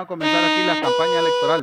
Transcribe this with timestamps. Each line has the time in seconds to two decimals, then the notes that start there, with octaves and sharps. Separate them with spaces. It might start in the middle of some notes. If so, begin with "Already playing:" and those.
0.22 D#4
0.84 B4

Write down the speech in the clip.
a comenzar aquí la campaña electoral,